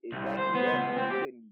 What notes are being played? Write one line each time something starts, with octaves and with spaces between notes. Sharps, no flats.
C2
C5
B3
C#2
C4
G4